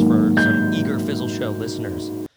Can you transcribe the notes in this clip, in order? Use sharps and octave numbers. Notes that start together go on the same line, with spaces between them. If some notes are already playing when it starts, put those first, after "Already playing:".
Already playing: G#2 D#3 F#3 A#3
G6